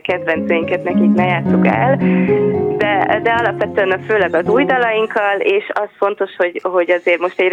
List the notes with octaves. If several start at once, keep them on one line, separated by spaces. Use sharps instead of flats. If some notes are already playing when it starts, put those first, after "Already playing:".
D#3 C5
G#3 C#4
D#3 C#5
G#3 C#4 D#5
C#3 A#4
F#3 C4 D#4
C#3
F#3 C4 D#4
C3 G#4
D#3 A#3 F#4
C3 D#4
D#3 A#3 F4
D#4
C#3 F4
F3 C4
C#3
F3 C4
F3 F#4